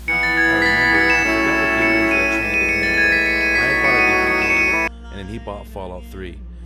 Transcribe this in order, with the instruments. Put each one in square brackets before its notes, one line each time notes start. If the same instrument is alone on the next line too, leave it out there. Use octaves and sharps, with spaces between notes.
[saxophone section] E3 B3 E4 [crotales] C#7
[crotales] A6
G#6
B6
A6
A6
C#7
E7
[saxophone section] A2 F#3 C#4 E4
[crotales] C#7
D#7
[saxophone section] A2 E3 G#3
[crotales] D#7
C#7
A6
A6
G#6
B6
C#7
D#7
[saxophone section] A2 F#3 B3 D#4 F#4 [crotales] B6
[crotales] B6
C#7
D#7
C#7
E7
C#7
D#7
[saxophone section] A2 E3